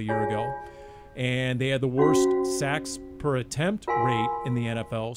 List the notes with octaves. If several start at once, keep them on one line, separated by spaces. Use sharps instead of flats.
F4 G#4 C#5 G#5
C#4 F#4 C5 F5
F4 A#4 F5 G#5 C6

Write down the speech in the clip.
a year ago, and they had the worst sacks per attempt rate in the NFL.